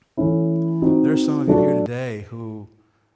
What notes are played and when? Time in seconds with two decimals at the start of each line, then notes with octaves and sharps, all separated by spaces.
0.17 E3 A3 C#4 E4
0.82 C4 D#4 F#4
1.47 F#3 A3 D4 F#4 A4